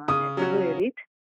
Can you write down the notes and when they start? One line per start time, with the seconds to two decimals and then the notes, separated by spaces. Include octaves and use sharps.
0.08 C#3 D#6
0.37 F#3 C#4 F#4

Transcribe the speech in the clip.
קרי אליט,